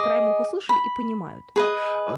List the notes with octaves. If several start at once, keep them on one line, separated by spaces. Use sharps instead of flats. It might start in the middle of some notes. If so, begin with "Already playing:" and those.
Already playing: G#4 D#5 D6
B5
G#4 B4 D#5